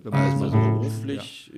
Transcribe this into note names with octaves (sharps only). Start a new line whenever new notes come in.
C#3
A2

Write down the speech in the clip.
Wenn man Also das mal so, beruflich.